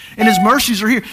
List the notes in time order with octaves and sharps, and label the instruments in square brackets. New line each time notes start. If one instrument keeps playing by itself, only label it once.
[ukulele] F#5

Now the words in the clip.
And His mercies are here.